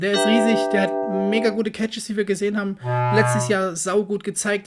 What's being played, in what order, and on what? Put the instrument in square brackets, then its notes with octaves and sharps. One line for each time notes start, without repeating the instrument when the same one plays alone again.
[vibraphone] D4 G4 B4 E5 G5 A#5
[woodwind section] B2